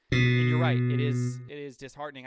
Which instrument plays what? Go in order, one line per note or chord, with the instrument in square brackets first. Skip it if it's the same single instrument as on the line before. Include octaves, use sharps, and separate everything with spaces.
[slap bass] B2